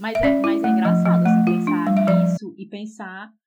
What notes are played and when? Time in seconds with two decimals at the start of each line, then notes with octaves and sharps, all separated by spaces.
0.15 E5
0.23 C#4 D5
0.44 E4
0.64 A3
0.85 F3
1.05 F3
1.26 A3
1.47 F4
1.67 D4
1.87 G3
1.97 E5
2.07 F3 D5